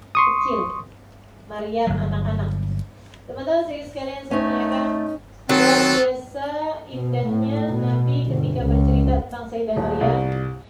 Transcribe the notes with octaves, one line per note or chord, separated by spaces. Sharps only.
C6 C#6 D#6
G1 F#3
A3 C#4 D#4
D#3 F#3 B3 C4 F4 A4
B2
A2
B2
G1
C#2
D#1
C2